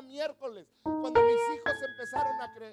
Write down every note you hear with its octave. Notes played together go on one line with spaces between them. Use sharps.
D#4
A#4
G#6
A5